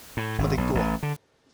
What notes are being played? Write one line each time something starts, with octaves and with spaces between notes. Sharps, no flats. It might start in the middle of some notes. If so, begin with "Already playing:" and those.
A2
G#1
B1
A1
D3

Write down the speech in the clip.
så måtte jeg gå.